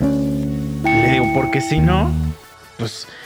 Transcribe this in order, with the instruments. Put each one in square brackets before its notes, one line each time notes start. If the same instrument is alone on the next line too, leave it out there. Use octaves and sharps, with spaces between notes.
[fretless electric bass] D2 C4 C#4
[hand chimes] E4 G5 C#7
[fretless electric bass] D#2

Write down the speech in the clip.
Le digo, porque si no, pues